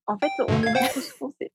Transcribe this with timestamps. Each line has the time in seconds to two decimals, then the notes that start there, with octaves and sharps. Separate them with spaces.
0.22 G5
0.48 G2 B2 D3
0.63 F5 G#6
0.75 C5 F#5 G5